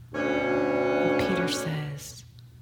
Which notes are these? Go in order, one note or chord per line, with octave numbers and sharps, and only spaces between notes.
D2 B2 C#4 D4